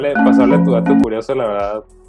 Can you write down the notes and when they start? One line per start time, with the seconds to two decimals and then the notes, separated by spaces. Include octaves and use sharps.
0.15 A3 C#4
0.50 F3
0.86 A3 C#4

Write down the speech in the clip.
Pasarle tu dato curioso, la verdad.